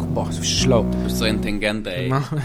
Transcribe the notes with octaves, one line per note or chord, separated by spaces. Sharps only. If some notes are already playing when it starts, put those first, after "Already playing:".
Already playing: F#1 F#2 E3 B3
B1 B2 F#3